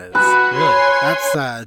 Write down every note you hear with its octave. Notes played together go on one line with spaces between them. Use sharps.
F#4 B4
C#5 G#5 C6